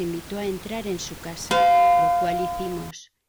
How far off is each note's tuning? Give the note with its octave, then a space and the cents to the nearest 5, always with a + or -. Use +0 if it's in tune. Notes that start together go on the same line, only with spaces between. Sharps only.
C5 -45 F5 +0